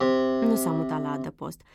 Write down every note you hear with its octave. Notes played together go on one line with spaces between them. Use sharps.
C3